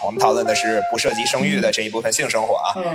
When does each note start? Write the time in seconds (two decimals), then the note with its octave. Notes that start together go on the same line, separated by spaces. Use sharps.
0.17 G4
0.46 F5
1.11 G#5
1.40 G3